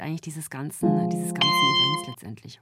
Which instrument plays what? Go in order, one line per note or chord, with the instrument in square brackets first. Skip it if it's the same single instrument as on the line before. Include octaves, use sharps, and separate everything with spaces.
[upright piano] F3 G#3
[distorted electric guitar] C6